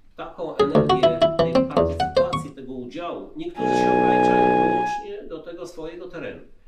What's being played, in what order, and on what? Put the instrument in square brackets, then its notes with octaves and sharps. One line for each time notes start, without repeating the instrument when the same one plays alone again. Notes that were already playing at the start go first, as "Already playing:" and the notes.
[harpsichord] G#4
D2
F#4
E4
E4
E3
C4
E2
F#5
C5
C#6
[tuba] B1 [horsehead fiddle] G#5